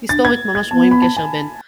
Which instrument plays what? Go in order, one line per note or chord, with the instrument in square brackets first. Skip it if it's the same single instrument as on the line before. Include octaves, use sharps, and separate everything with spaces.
[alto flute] D4 [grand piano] A6
[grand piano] G#6
G#6
[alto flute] B3 [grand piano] A5
[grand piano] B5
A5
G#5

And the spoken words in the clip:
היסטורית ממש רואים קשר בין